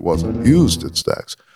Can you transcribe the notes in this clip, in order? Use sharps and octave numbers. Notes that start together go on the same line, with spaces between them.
E2
A2
A#2
E2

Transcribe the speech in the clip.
wasn't used at Stax.